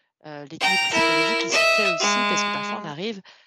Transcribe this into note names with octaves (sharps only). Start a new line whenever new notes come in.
G5 A#5
E4 A#4
D#5 E5
G#3